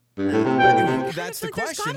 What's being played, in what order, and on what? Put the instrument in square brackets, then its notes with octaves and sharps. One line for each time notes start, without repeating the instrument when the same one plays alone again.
[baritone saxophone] G2
A2
C3
[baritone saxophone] B2 [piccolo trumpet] G5
[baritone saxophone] A2
C3